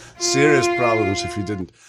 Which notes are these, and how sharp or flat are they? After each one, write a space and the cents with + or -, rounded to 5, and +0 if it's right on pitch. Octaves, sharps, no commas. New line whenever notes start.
F4 -5